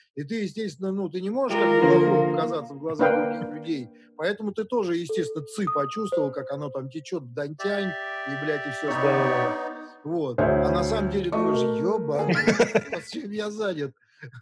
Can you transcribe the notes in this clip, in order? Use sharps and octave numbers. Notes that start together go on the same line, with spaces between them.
G#3 F4 G4 A#4
D3 F3 A#3
A#3 D4 B4 F5 G5
A4
D#6
C5
G4 D5 E5
B3 D4 D#4 C#5
D2 A2 G#4 C5 C#5 E5
A3 F#4 D#5 C#6
A#4
A#3 G#4
F6 B6